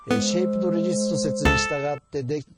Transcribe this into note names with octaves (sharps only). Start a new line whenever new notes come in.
G#3 B3 C5
C#2 A4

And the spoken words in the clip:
シェイプドレジスト説に従ってで